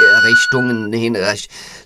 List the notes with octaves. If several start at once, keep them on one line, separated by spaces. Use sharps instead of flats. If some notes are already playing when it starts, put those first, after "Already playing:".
Already playing: F#6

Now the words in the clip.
Richtungen, hinricht,